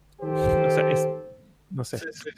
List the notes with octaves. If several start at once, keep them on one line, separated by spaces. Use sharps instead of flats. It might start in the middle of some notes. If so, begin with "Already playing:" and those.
D#3 G4 A4 C5